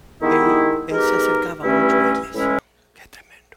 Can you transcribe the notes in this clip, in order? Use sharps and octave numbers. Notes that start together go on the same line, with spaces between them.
D#3 G#3 B3 E4 G4
G#3 B3 D#4 G4 A#4
G2 E3 A3 C#4 E4
A2 E3 G#3 C#4 E4